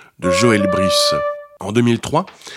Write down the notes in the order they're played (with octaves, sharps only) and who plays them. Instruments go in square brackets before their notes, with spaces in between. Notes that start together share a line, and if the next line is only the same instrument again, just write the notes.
[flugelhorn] C#5
D5